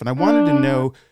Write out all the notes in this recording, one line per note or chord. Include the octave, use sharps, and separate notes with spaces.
D4